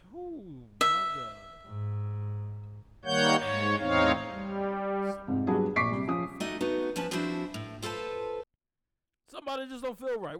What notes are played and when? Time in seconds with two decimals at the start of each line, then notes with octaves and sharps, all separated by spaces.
0.81 E5
1.67 G#2
3.05 D#3 G3 A#3 C#5 F#5 G6
3.39 G#2 C#5
3.79 E2 A2 C4 D#4 C#5 F5
4.30 G3
5.27 F2 G#2 C3
5.47 F#3 G3 B3 D4 F#4 G#4
5.76 A#1 C#6 D6 B6 C7 D7
5.92 C3 G3
6.08 F3 C#4 D#6
6.40 A3 D#4 F#4 G4 D#5
6.61 A3 B3 D#4 F#4
6.96 F3 B3 C#4 B4 A5
7.11 F3 C4 D4 E4 F#4 C5
7.54 A2
7.82 F4 A4 B4 C5 A5